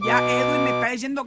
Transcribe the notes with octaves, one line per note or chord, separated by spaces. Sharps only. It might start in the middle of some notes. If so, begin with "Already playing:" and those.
B2 D6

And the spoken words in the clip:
ya Edwin me está diciendo